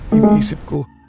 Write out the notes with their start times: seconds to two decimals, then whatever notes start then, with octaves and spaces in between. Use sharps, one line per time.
0.12 A3
0.23 G#3